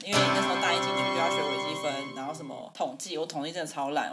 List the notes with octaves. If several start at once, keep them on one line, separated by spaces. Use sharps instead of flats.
C3 G3 D4 E4 C6 C#6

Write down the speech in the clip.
因为你那时候大一进去就要学微积分，然后什么统计，我统计真的超烂。